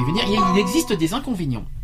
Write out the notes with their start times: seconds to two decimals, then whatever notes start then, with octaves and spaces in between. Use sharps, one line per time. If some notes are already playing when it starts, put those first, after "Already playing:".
Already playing: B2
0.18 B3
0.37 F#4
0.42 B3 F4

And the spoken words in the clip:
y venir. Il, existe des inconvénients,